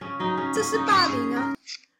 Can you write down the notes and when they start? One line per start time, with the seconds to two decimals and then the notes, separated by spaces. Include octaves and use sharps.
0.01 C#3 C#4
0.19 F#3 D#4
0.37 C#3 C#4
0.55 A#3 C#4
0.73 C#3 D#4
0.91 F#3 C#4
1.09 C#3 G#4
1.27 G#3
1.36 A#4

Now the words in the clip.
这是霸凌啊，